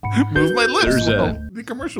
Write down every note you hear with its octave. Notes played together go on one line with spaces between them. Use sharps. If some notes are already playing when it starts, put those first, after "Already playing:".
G#2 F#5 B5 C#7
D4 F#4 A#4 B4 G6
G#1 A#3 D#5
D2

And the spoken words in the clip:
move my lips. There's a the commercial.